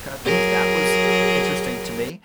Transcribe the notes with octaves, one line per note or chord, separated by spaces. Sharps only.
F#3 G#4 A#4